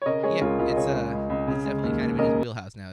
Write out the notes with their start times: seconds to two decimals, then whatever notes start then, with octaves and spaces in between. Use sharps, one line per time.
0.02 C#5
0.06 C#3 A#4 D#5
0.23 G#3 G#4 C#5
0.41 C#2 F4 A#4
0.58 C#2 F4 A#4
0.70 D#5
0.77 C#3 G#4 C#5
0.95 G#3
1.12 C#2
1.30 C#2
1.47 C#3
1.65 G#3
1.83 D#2
2.01 D#2
2.18 C#3 A#4 D#5